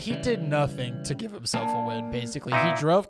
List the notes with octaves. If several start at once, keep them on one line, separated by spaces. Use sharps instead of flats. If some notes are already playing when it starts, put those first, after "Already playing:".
C#3 E3 G3
F#3 A#3 D4 A#4 G#5 A5
A#2 B3 D#4 E4 E5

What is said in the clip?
he did nothing to give himself a win. Basically, he drove